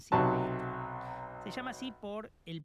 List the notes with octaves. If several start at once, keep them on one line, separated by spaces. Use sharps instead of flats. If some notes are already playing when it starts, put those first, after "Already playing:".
B1 C3 F#3 A5